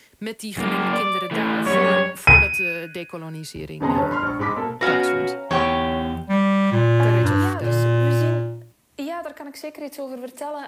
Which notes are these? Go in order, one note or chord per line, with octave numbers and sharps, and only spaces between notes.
F#2 A#3
D5
E3 A3
F#2 G3 C#5
D#7
F2 C#3 B3 G#4 A#5 C6
G1 B4 C#5 A5
B5 C6 F6
A#1 C#6
G#2 G#3 B5 D6 B6
B2 A#3 A4
C#4 F#4 B4 F5 A#5
E2 G4 C#5 G5 C#6
G3
A#2
G2
A#2